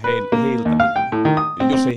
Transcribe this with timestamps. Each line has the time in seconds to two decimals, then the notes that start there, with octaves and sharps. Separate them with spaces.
0.04 B4
0.32 A#3
0.65 D#2
0.80 F5
0.96 G5
1.12 A2
1.25 D#3
1.37 D#6
1.60 C4
1.73 C4